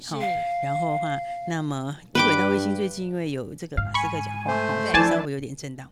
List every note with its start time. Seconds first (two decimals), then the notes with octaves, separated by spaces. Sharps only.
0.21 F5
2.15 G2 B4 G5 D6
3.77 G#2 F5
3.94 G#5 B5 C#6
4.48 A3 C5
4.94 F3 D4 E4 D5 G#5 A5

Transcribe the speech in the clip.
是。然后的话，那么低轨道卫星最近因为有这个马斯克讲话哈，所以稍微有点震荡。